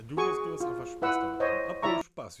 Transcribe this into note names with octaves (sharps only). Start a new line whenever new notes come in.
F#4 G#4 G#5 C#6
F4
E4 B4 F#5 E6
C5 C#5 D#5
E4 D5 E5 A#5 C#6